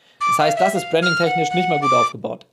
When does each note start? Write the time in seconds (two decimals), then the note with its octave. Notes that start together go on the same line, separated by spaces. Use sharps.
0.21 D6
0.40 F5
0.56 E5
0.74 F5
1.02 F6
1.25 F#5
1.50 F#5
1.82 D6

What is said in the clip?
Das heißt, das ist branding-technisch nicht mal gut aufgebaut.